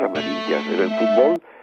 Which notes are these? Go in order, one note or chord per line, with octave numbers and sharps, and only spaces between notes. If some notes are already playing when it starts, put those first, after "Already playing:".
Already playing: E5
A3
E5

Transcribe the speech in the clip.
amarillas. En el fútbol